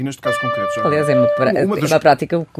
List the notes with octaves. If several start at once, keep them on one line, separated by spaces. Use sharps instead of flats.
D5